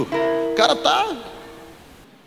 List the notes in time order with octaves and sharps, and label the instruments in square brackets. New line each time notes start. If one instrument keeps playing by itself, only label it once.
[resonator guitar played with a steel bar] E4 A#4